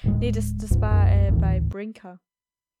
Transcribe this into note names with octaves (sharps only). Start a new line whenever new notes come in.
D1 A2 G#3
C#2 G#2
B1 F#2
G#1 D2 A2 E3